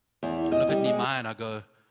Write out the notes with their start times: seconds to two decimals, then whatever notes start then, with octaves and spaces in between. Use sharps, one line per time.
0.23 E2
0.52 D#5
0.68 G3
0.85 G#3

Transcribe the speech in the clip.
I look at Nehemiah and I go,